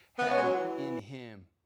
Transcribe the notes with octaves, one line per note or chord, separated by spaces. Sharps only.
B3
C#4
G#3
F#3
E3